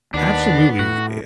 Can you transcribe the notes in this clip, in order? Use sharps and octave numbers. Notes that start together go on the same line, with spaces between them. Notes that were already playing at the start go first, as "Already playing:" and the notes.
D#2 B3 D4
A2 F#4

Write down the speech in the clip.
absolutely.